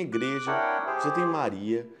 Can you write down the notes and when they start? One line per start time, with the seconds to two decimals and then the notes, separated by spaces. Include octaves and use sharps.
0.13 D6 F#6
0.47 D4 E4 A#4 C#5 F#5 G5
0.87 G4 G#4 C5